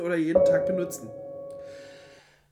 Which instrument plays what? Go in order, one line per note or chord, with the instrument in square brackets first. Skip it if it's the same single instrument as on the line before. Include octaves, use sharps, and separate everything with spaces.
[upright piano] C#5